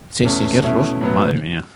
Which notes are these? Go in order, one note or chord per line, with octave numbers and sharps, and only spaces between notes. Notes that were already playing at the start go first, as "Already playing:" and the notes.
E2 B2 A3 C#4
B2 A3 C#4 E4
A2 F#3 B3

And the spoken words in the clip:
Sí, sí, Que sí. es rosa. Madre mía.